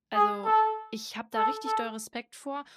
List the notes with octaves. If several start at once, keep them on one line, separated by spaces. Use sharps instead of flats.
G#4
A4
A4
A4